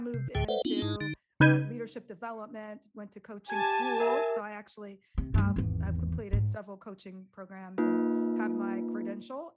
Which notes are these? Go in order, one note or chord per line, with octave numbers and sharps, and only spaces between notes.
C3
D2 A2 D3 G#4 G5
A4 B4 C5 D5 E5 F#5
B3 C4 D4 D#4 F4
G#2 D#4 E4 A5
D3 D#4
C#3 D#4 B4 G6 G#6 D#7
G4 G#5 A5 G#6
A#4 E5
C3
D2 G2
G#1 E2
G#2
A#3 D#4 F4 B4